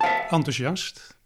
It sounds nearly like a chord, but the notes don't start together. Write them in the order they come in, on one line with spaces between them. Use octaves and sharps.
A5 F5 E5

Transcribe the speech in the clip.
enthousiast.